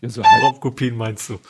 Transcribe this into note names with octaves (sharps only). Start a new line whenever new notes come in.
A5